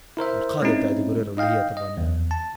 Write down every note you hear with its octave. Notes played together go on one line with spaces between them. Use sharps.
E4 A#4 C5 E5
G#3 C4 C#4 D#4 E4
D#4 D#5 F5 G5
D#5
E2
A5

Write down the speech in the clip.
والقاضية بتاع إيدي جوريرو اللي هي طبعا آه